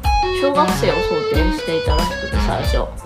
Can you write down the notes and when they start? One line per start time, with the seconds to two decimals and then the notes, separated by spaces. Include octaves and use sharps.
0.05 G#5
0.23 F#4
0.55 F#3
0.75 C#3
0.88 A4
1.35 D#4
1.59 B4
1.90 B5
2.11 C#5
2.33 G#2
2.48 A#2
2.63 D5